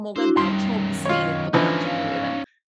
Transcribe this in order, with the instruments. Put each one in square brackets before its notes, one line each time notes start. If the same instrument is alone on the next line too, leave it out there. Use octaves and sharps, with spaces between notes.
[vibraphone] D4 E4 F#4 [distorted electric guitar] C5
[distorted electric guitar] F#2 D#3 [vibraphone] G3 [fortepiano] C6
[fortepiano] F4 C#5 [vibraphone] D#5
[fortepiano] D3 E3 F3 [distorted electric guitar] C#4 D#4
[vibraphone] F5